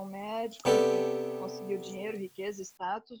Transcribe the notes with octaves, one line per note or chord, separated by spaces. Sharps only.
C3 B3 D4 G4 A4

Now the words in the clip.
um médico, enfim, conseguiu dinheiro, riqueza, status,